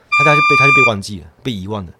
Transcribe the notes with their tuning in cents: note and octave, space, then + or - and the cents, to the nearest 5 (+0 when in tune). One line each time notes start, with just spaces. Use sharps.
D6 +25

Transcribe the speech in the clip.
他他就被他就被忘记了，被遗忘了。